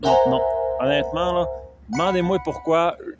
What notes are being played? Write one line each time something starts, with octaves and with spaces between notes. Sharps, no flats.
A#4 C5 E5 F#5 G#5 A#5
F#5 B5 C#7